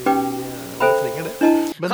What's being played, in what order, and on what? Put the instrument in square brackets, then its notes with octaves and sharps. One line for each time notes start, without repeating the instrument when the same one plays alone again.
[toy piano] C#4 D#4 G4 B4 G5 D6
A4 C5 E5 G5 A#5 B5
D4 E4 D#5 A5 A#5